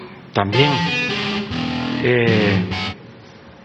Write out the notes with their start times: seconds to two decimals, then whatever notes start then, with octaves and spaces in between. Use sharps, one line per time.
0.53 C5 A5
0.87 B3
1.10 G3 G#3
1.51 B2 E3
2.28 G#2 F#3
2.71 G2 F#5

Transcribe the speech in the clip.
también eh,